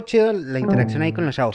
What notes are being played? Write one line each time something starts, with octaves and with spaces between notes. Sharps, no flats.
G#3
G3
B2
A2